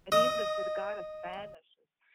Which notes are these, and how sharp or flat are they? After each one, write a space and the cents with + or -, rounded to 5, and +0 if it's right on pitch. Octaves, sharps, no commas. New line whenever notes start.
D#5 -10 D#6 +15